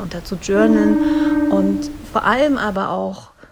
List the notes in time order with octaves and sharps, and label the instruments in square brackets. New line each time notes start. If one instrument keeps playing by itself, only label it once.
[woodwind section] D4 D#4